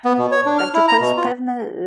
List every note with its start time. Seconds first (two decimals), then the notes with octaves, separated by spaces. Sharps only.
0.05 B3
0.18 B2
0.32 C#5
0.46 D4
0.58 F6
0.74 E4
0.88 A#5
1.01 B2
1.17 F4